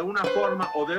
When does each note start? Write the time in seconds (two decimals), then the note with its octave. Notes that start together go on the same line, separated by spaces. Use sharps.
0.24 B4 C5
0.62 A5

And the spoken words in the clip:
una forma o de